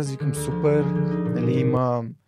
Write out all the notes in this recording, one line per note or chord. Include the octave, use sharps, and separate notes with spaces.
G#3
D3
D2
F3
G#4
G#3
D3
D#4
A#2
G#3
A#2